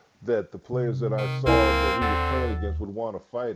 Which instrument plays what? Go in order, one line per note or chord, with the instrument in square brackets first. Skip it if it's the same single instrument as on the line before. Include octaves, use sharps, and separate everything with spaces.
[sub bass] C3
[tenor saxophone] D#3
[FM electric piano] C#2 E4 G#5 [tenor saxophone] A#3 [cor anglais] C4
[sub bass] D#2 [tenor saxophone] D3 [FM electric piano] F#5 E6 A6